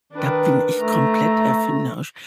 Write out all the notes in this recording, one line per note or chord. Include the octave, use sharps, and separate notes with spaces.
D#3 D4 B4
A3 A#5